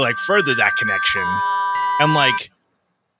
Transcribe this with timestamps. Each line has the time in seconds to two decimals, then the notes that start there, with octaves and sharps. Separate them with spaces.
0.02 D6 G6
0.30 D6 G6
0.52 A6
0.59 D6 G6
0.88 D6 A6
1.17 B5
1.45 D6
1.75 B5 B6
2.03 G6
2.18 D7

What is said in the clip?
like further that connection, and like